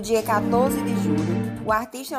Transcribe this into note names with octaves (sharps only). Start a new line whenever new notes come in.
A2 G3 A#3 D4 A#4
A4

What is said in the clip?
dia 14 de julho, o artista